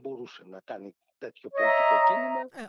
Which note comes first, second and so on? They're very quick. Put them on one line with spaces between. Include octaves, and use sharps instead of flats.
C#5 D#5 E5 A#5